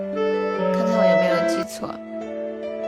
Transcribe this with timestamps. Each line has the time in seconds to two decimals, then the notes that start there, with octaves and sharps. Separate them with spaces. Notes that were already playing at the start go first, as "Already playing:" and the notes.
0.16 A4
0.58 F#3
0.92 E5
1.30 E4 C5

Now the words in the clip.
看看我有没有记错。